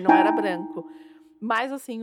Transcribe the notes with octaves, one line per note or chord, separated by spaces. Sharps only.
D#4 E4 G5 G#5 A#5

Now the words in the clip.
não era branco. Mas, assim,